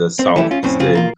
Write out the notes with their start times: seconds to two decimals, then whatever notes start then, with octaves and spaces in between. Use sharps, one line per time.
0.19 C4
0.36 E3 G3 A3 E4
0.51 C#4 F4
0.63 F2 A2 C4 C#4
0.80 C#3 C4 F4
0.93 B1 A#3 F4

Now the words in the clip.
a southeastern